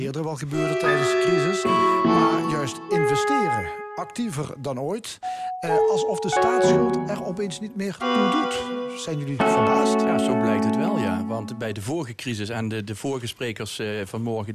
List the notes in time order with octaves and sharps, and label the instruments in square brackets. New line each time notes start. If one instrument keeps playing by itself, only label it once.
[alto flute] F#4 [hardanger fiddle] G4 E5
[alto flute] F#4 [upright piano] D#6 G#6 A6
[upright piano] F#3 [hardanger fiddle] E4 [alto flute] C#6
[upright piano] E3 [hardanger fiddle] F#4 A4
[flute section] G#4
[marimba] F#5
A4 G#5 A#5
[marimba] F#4 G#5 [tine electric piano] C#5 F#5
[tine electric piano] D#2 F#3 [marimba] B3
[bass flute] B3 [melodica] F#4 G4 F5 [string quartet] B4
[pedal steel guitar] A3 C#4 F#4 A4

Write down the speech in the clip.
eerder wel gebeurde tijdens de crisis, maar juist investeren. Actiever dan ooit. Eh, alsof de staatsschuld er opeens niet meer toe doet. Zijn jullie verbaasd? Ja, zo blijkt het wel, ja. Want bij de vorige crisis en de, de vorige sprekers eh, vanmorgen...